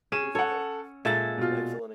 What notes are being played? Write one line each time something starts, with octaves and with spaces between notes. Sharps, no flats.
C#4 G#4 D#7 E7
A4 C#5 F#5
A#2 G#3 A4 E5 A6
B2 F4